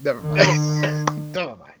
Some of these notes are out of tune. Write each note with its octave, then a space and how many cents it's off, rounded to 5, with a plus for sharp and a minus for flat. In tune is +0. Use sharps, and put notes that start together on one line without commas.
D3 +45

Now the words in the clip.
Never mind. never mind.